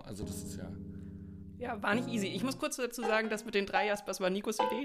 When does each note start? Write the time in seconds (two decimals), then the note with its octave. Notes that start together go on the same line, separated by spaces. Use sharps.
0.22 E2 G2 G#3
1.93 B2 F3 C#4
3.02 G4 G#4 A#4
3.25 A#3
3.75 G5 G#5
4.59 D#3 B4 C5 A5 B5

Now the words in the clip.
Also das ist ja. Ja, war nicht easy. Ich muss kurz dazu sagen, das mit den drei Jaspers war Nikos Idee.